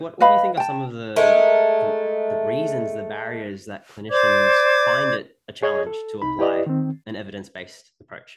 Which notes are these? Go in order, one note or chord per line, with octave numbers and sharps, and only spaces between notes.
B4 D#5 F5 B5
G5 A5
G#3 A3 A#4
C5 D5 D6 G#6
G#4 C#5 D#5 G#6
A4
C2 D#4 B5
E4 G4 B4 D5 D#5
D#3 C4